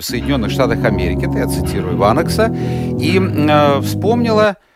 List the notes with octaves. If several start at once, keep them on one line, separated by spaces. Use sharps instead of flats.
C#2
C#3 F#3
C#2
C#3 F#3
E2
B2 G#3 B3
E2
B2 G#3 B3
G#2
D#3 G3 B3
G#2
D#3 G3 B3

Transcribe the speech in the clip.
в Соединенных Штатах Америки, это я цитирую Ванекса, и э, вспомнила